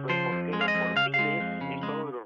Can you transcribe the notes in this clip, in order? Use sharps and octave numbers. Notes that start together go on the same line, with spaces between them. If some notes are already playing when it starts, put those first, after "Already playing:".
Already playing: C#3
F3 C5
F2
G#3
F5
D#5
F2
C#3 F5
G#3 F5
F2
C#3
G#3